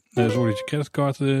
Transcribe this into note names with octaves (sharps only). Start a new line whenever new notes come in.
F#4
D4
B4
C5